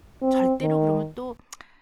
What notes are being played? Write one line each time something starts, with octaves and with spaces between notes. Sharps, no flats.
C4
D#3